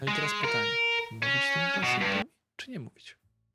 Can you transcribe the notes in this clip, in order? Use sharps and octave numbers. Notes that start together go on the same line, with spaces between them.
G#3
A#4
C#4
B2
G2